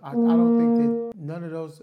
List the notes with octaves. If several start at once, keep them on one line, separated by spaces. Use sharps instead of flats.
A#3